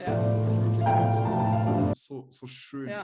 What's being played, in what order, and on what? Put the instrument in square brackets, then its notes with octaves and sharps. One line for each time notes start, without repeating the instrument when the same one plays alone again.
[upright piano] A2 F3 A3 D5
A2 F3 A3
F5
A2 F3 A3 G5
A2 F3 A3 A5
A5
F5
G2 F3 A3 D5